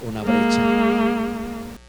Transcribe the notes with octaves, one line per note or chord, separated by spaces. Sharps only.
G#3 A#3